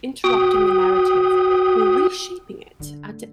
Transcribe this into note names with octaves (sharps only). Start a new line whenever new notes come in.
F#4 G5 D#6